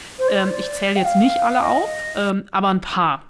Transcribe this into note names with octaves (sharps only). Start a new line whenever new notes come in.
C5
D5
C5
D5
G5
F5
D#5